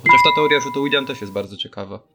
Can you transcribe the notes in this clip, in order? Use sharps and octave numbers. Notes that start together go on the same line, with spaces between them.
B5 C7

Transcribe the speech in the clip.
Chociaż ta teoria, że to William też jest bardzo ciekawa.